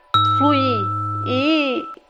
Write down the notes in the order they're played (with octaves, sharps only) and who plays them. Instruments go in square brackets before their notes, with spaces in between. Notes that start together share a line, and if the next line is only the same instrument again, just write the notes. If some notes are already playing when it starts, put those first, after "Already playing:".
[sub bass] G#2 [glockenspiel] E6